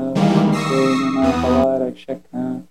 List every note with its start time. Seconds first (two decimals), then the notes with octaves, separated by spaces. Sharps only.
0.15 D#3 E3 G3 G#3 A#3
0.52 C#6 D#6 E6 A#6 C7
1.22 E2 B3 D#6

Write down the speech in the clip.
सुसेनना पवारक्षक।